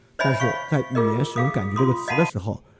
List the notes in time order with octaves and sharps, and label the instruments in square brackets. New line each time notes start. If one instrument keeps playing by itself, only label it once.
[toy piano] C5 C#5 D#5 E5 G#5 B5
F5 C#6
F4 G#4 A#4 D#5
G#4 F5 D#6
F4 C6 D#6
D#5 F5 F#5 A5 B5 C6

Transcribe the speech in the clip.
但是在语言使用“感觉”这个词的时候，